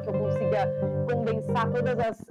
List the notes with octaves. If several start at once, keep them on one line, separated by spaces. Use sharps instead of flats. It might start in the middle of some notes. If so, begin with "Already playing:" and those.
Already playing: G2 D3 G3 C5 D5
G2 D3 G3 C5
D5
C5
G2 D3 G3
G2 D3 G3 A#4
D5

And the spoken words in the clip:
que eu consiga condensar todas as,